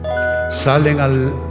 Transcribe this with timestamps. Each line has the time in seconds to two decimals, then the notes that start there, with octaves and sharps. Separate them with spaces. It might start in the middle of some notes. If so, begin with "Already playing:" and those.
0.04 D#5
0.11 F#5
0.17 F#6